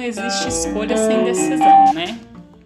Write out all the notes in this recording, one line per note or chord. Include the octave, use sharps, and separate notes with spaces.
G3
E3
G2
A3
F#3
D#3
G2 G5